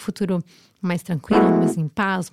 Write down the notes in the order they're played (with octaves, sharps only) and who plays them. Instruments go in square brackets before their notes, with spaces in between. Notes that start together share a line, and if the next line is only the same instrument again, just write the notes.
[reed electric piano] G#3 A3 B3 E4 F#4